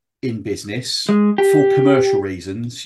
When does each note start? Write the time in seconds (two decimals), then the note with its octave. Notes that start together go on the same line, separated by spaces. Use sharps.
1.09 G#3
1.38 G4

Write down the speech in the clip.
in business for commercial reasons.